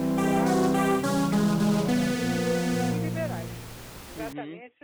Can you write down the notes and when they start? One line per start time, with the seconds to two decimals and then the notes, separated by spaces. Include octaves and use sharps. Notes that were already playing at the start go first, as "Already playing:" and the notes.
Already playing: E3 G3 C4
0.18 G4
0.46 F#4
0.74 G4
1.03 C#3 E3 G3 C#4
1.32 G#3
1.60 G#3
1.88 B3
2.18 A#2 F3 A#3